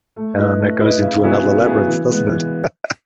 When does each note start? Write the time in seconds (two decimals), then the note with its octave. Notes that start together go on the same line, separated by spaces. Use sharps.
0.16 A3
0.38 E4 B4 D#5
0.59 A3
0.81 E4 B4 D#5
1.02 C#3
1.23 F#3 B3 E4 G#4
1.44 C#3
1.66 F#3 B3 E4 G#4
1.88 E3
2.09 G#3 B3
2.30 E3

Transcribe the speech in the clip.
And that goes into another labyrinth, doesn't it?